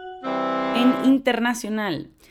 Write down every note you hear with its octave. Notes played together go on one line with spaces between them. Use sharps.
E3 G3 C4